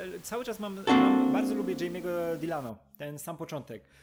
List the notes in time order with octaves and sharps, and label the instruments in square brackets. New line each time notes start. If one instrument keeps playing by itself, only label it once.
[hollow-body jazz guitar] A#3 C4 D4 F#4 A4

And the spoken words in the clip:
cały czas mam, mam bardzo lubię Jamie'ego Dilano, ten sam początek.